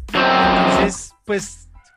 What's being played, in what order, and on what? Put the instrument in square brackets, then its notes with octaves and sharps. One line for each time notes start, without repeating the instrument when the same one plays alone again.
[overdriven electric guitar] F#2 C4